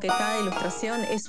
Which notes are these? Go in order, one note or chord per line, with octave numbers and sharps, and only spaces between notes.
A#3 F#5 A#5 D6 D#6
E4 G#4 A#4
A5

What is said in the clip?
que cada ilustración es